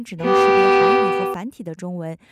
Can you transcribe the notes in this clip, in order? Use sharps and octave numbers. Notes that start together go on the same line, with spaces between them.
B3 G4